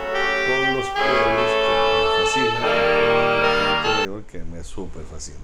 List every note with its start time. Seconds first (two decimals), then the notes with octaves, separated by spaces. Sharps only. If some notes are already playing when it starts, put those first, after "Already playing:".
Already playing: C#3 F#3 A3 C#4 F#4
0.14 G4
0.95 E3 A3 C#4 G#4
1.37 A4
2.61 D#3 G3 A#3
3.43 A#4
3.84 A4